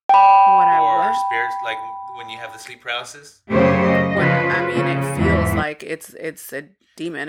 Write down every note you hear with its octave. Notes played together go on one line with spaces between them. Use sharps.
G5 B5
F#2 C#3 A3 G4 C5 C#5
D#5
C#3 F3 F4 B4
C#3
E2 G#2 E3 F3